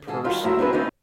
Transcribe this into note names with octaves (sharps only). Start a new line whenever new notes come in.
G#2 G#4 A4
D#3 G3 D#4 F4 F#4
F#3 A3 E4 E5 A#5
C4 D4 G#4 B4
D#3 C4 C#4 D#4